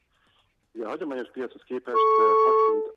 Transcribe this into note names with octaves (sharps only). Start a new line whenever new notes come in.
A4 C#6